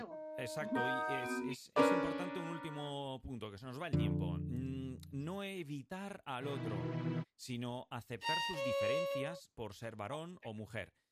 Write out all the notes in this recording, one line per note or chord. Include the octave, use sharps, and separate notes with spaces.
D#4
A#4 F#5 D#6 G6
B3 C4 F#4
C#4 D4 A#4 B4 D5
F2 D3
B2 D#3 E3 E4
A#5
C#5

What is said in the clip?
exacto. Y es, es, es, importante un último punto, que se nos va el tiempo. Mm, no evitar al otro, sino aceptar sus diferencias por ser varón o mujer